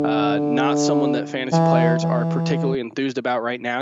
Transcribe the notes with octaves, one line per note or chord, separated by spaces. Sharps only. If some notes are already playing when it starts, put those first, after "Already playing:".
Already playing: D3
E3
E3